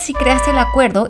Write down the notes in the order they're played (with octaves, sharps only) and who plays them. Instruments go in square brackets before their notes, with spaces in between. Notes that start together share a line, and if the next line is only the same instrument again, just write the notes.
[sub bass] A1 [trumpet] D5 [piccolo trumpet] B5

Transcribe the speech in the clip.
si creaste el acuerdo